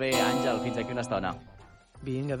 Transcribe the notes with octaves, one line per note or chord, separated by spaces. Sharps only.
B2 C4 E4